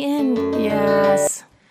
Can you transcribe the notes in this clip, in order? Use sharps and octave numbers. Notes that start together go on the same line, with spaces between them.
A3
F#2
D#4
D3
F#4
G3